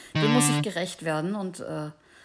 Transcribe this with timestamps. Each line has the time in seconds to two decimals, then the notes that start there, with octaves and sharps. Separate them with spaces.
0.15 D#3
0.22 D3